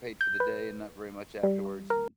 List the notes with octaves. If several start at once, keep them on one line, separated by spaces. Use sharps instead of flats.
G6
B4
G3
A#4